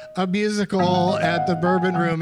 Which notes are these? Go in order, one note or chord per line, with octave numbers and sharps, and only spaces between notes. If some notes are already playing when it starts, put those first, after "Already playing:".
Already playing: D#5
G#2 D#3 G#3 B3 F4 F5
F#5
D#5
F5
F#5
G#5
D#3 F#3 F#5